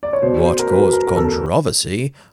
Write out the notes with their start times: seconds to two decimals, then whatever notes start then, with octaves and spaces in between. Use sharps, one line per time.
0.03 D5
0.13 C#5
0.22 B2 C5
0.46 C5
0.59 A#4
0.70 F#3 B4
0.93 A#4
1.08 A#4
1.17 E2 A4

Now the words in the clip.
What caused controversy